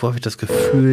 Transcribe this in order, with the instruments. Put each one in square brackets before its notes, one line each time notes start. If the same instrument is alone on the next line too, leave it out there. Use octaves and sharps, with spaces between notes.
[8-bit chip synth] E2 G#2 C3 [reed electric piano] A4 B4